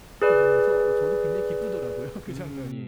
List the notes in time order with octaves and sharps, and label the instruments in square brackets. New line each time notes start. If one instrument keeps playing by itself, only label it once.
[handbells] G#4 B4 D5